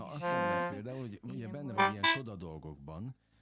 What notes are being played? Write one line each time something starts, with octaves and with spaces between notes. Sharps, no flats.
F3
G3
E4